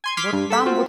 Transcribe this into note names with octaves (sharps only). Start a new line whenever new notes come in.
G#5 C6 G#6
C6 D6 F6 G#6 B6
G2
A4 E6 B6
C4 F4 F#4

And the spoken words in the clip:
вот там вот